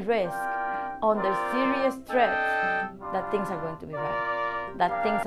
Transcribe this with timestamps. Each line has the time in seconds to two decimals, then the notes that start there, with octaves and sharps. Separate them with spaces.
0.22 F4 A#4 D5 G5
1.15 C4 F4 A#4 D5 G5
2.08 D4 A4 D#5 G5
3.00 G3 D4 F4
3.94 F4 A#4 D5
4.87 A#3 D4 G4 A#4 F5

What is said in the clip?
risk under serious threats that things are going to be right that things